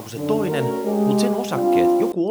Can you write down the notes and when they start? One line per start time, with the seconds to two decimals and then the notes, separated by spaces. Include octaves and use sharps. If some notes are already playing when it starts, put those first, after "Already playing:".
0.15 F#2 D3 D4
0.48 A3 C#4 F#4 A#4
0.84 G#3 G4
1.54 G3 C4 D4 F4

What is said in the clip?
kuin se toinen, mutta sen osakkeet, joku